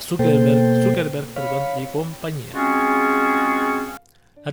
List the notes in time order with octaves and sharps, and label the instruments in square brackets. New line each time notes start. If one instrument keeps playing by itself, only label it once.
[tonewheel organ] B2 A#3 A4 C5 G5
C#5 F5 B5
[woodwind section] G#3 C4 C#4 F4 F#4 G#4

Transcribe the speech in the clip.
Zuckerberg, y compañía. La